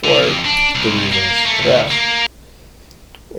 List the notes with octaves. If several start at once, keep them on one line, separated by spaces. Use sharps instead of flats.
D3
F2
D4
C2
A#3
A3
D2
A#3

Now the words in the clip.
right? or delusions? Perhaps. Yeah.